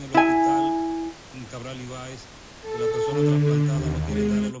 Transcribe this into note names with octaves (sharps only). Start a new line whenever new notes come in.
E4 G#5
A4
D3
D#2
G#3